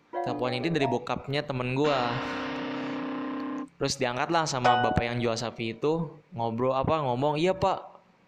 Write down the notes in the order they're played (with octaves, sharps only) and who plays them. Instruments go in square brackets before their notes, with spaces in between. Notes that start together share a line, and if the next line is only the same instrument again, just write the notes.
[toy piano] F4 B4 C#5 D5 F5 F#5
D4 A4
C#5 G5
G#4 A4 D#5
D5 E5 F5 A5 A#5
[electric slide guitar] C4 D4 A#4
[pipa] B2 D#5 F#5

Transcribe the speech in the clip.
Telepon ini dari bokapnya temen gue terus diangkat lah sama bapak yang jual sapi itu ngobrol apa ngomong iya pak